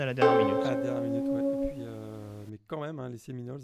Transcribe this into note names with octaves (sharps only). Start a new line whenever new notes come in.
C4 C#4 A4 C5